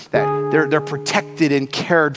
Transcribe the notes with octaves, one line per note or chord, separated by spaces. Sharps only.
D3 G#4